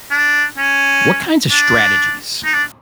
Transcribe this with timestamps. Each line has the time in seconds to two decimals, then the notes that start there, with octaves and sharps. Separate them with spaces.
0.11 D4
0.58 C#4
1.51 D4
2.44 D#4
2.53 D4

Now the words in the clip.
What kinds of strategies